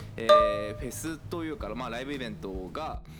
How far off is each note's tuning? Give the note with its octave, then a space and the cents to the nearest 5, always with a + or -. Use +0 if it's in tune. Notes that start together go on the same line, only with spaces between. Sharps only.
D5 +45 D6 +25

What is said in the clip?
えーフェスというか、まあ、ライブイベントが、